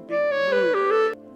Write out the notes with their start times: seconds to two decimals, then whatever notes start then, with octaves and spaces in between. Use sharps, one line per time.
0.10 D5
0.31 C#5
0.52 B4
0.74 G4
0.91 A4